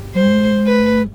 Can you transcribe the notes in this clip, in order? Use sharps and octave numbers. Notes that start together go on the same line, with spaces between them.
C5
B4